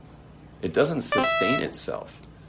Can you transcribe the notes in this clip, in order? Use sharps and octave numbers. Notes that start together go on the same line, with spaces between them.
D5
C4
E5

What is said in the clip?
It doesn't sustain itself.